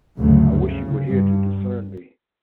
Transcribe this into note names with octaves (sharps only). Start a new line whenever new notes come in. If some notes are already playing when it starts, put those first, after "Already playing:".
D2 G2 C#3 F#3 A3
C#3
G2